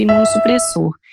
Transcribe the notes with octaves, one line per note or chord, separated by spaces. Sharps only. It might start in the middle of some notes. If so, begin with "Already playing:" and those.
E5